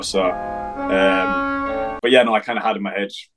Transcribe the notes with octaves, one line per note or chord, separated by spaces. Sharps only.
G#2 B2 F3 G#3 F5 G#5
C#4
A3 D4 C#5 G5